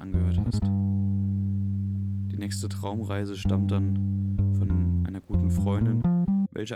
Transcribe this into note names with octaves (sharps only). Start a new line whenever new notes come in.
F2
G#2
A#2
G#2
G2
G2
G2
F2
F2
G2
A#2
F3
G3